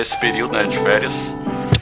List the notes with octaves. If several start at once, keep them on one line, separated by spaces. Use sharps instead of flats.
G5
D2 F#5
B4
C3 G3 B3
A4
D2
C3 G3 B3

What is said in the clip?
Esse período, né? De férias.